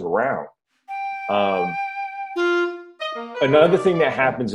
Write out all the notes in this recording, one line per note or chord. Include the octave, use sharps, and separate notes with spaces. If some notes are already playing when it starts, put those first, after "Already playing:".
G5
F4
D#5
A#3
B4
G#3
D#3
D5
D5
G3
E2